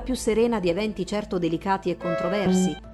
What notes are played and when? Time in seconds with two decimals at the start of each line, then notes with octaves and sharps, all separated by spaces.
2.01 C#5 E5
2.46 F#3 G5